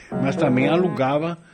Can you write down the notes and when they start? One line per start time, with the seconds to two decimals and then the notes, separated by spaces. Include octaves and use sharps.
0.11 C#2 F#3
0.37 E3
0.50 G#3
0.62 E3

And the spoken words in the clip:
mas também alugava